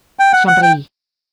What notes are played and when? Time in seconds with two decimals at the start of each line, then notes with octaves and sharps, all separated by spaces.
0.19 G5
0.33 F#5
0.48 F#5
0.62 G5